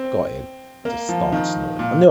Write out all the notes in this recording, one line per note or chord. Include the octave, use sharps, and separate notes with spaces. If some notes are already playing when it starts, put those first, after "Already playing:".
Already playing: C4
A#3
F3
D#3
A#2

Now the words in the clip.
got in, and just started snoring. I knew